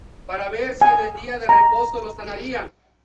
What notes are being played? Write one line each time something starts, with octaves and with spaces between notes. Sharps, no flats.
G#5
A#5